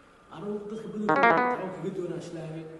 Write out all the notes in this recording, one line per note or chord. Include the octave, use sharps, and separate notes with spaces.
D#3
C#4
A#3
E3
B3